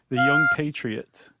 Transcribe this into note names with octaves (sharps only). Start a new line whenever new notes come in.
F5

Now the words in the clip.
The Young Patriots.